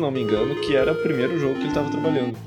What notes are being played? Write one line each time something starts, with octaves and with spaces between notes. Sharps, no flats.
G#4
D#4
F4
G#4
G#4
A#4
A#4
F4
C4
D4
C4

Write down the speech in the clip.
não me engano, que era o primeiro jogo que ele tava trabalhando.